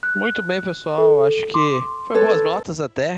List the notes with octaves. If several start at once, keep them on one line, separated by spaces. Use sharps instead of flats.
F#6
A4
C6 D6
A4 B4 C#5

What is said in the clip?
Muito bem, pessoal. Acho que foi boas notas até.